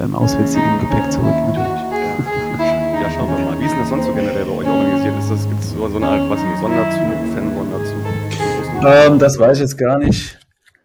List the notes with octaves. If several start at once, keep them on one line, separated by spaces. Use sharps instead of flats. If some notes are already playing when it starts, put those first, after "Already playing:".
D#2 C#3 E3 C#4
D#4
D#2 D#3 C#4
E4
D#2 D#3 F#4
G#4
D#2 D#3 G#4
E4
E2 D#3 D#4
C#4
D#2 C#3 E3 D#4
C4
D#2 D#3
C#4
G#2 D#3
E2 D#3
C#4
F#2 D#3 D#4
E4
D#2 C#3 E3
G#2 D#3 G#4
A4
E2 C3 D#3 G#4
F#4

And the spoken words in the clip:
einem Auswärtssieg im Gepäck zurück, natürlich. Ja. Ja, schauen wir mal. Wie ist denn das sonst so generell bei euch organisiert? Ist das, gibt es so, so eine Art, weiß ich nicht, Sonderzug, Fan-Sonderzug in Bussen? Ähm, das weiß ich jetzt gar nicht.